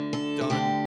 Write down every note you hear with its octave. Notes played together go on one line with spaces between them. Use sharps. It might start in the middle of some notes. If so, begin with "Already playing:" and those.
Already playing: D2 D3
A4
A4
D2 D3 G4